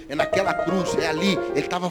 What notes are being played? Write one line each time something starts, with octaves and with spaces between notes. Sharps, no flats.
D#5
D#5
F5
D#5
C#5
C5
A#4
G#4
A#4
C5
C#5
F4
G4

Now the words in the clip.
é naquela cruz, é ali. Ele estava